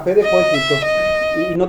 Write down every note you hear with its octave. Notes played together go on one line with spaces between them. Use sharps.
D#5
E5
D#5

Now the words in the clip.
fe dejó Egipto y, no